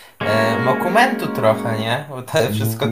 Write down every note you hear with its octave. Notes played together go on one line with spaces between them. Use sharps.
G#3 A#3 C#4 F#4 A#4